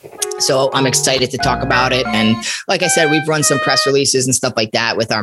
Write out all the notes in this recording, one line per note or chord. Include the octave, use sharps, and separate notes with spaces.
F#4 G#4
D3 G#5 A5 C#6
A#1 F5 G#5 F#6
D5 E6 A#6 B6
A3 F4 C#7
G5
D#5